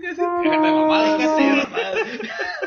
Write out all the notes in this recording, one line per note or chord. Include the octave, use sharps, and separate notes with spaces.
F4
D#4
D#4
C#4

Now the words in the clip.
¿Qué va a decir? Déjate de mamadas. Déjate de mamadas.